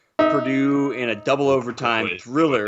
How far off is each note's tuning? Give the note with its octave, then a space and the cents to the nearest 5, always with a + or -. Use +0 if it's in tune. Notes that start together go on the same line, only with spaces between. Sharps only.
D#4 +0 E5 -30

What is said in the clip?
Purdue in a double overtime Wait, thriller.